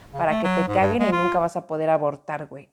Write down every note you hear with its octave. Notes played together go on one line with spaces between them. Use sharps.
C#3
A3
F#3
G#2
G2
G#3
F4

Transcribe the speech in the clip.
para que te caguen y nunca vas a poder abortar, güey.